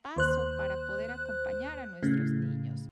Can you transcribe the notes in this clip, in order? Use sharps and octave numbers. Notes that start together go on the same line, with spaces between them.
D#2 C5 F#6
A2 C#3